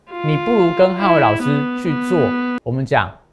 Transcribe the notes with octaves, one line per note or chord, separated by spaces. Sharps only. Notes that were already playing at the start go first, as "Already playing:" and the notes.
F4
E4
B3
B3